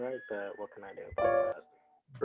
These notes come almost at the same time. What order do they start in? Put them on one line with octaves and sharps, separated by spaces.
D5 F4 C#5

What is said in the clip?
right, but what can I do about that?